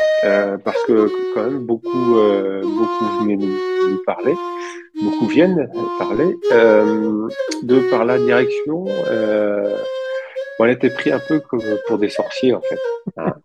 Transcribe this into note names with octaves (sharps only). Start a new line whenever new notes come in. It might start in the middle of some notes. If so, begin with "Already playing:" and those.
Already playing: D#5
C#5
A#4
G#4
F4
F#4
F4
F4
D#4
F4
F#4
F4
D#4
F4
G#4
A#4
C#5
C5
D#4
F#4
G#4
C5
C5
C5
C#5
C#5
C#5
C5
A#4
G#4
C#5
D#5
C#5
C5
C5
C5
A#4